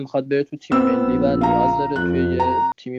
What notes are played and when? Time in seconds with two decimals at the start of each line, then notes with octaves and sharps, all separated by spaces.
0.71 B3 C4 E6
1.07 A#1
1.41 F5 A#5
1.96 F2 F#6
2.40 A#5